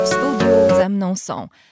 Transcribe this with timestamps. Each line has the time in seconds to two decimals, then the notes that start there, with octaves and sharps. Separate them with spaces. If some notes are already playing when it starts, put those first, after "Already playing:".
Already playing: F#3 A3
0.11 F#4
0.40 F#2
0.69 F#3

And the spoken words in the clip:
W studiu ze mną są